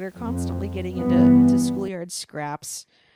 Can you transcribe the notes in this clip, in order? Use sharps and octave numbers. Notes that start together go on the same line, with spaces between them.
F2
G2 E3 B3